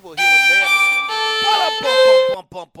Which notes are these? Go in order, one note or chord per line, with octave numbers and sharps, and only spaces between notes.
G5
D6
A4
C5